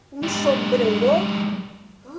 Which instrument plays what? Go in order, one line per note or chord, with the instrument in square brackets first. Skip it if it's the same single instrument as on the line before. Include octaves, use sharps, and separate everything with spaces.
[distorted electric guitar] G#2 D4